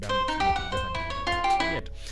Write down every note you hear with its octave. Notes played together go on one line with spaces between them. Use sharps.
C5
D#4
G4
F#5
C5
E4
C#5
F4
G4
E4